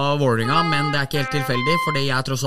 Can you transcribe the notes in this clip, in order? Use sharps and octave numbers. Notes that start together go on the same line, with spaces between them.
G#4
C4
C6